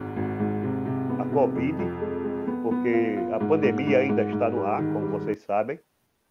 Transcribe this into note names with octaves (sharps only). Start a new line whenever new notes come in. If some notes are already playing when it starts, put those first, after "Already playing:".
Already playing: G#1 G#2
G#1
G#2
C3
C3
B3
C3
F2
F2
G#3
G#3
B3
B3
F4
F4
G#2
G#2
G#2
G#2
G#2
G3
D#3
G3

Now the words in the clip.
a Covid, porque a pandemia ainda está no ar, como vocês sabem.